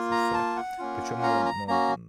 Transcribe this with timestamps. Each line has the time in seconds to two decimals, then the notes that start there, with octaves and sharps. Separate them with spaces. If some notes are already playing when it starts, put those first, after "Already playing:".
Already playing: A#3 F4
0.11 A#5
0.34 A5
0.56 F#5
0.78 A#3 C#4 F4
1.23 A#5
1.46 A#5
1.68 A#3 C#4 F#4 A#5